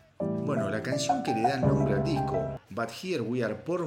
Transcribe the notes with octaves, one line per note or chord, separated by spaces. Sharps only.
A2 E3 G3 D5
E5
D5
F#5
G5
F#5
C#2 C#3 G3 D5
E5
E5
G5
E5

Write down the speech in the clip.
bueno, la canción que le da el nombre al disco, But Here We Are, por